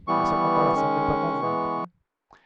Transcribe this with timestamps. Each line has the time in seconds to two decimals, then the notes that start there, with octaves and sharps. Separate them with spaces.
0.07 E3 G3 B3 C#6
0.74 D#3 G#3 C#4
1.41 E3 G#3 B3